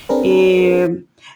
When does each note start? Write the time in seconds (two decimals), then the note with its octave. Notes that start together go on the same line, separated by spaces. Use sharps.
0.09 C4 D4 G#4 A#4 B4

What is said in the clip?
¿qué